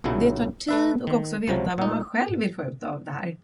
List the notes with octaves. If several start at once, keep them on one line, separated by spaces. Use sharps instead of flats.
B1 A#2 C#3 F#3 E4
A3 B4 E5
D#3
C#2 C3 F3 F#3
A#2 D#4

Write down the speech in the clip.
det tar tid och också veta vad man själv vill få ut av det här.